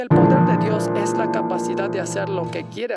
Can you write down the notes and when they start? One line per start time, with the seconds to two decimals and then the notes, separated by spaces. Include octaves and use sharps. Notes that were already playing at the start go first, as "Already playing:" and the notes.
0.10 A#2 E3 F3 G#3 D4 G#4